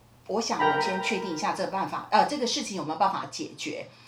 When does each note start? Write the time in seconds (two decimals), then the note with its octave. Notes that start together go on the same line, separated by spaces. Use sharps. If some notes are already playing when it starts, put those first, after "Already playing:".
0.59 A#4 G5 A#5 B5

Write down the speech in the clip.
我想我们先确定一下这个办法，呃，这个事情有没有办法解决？”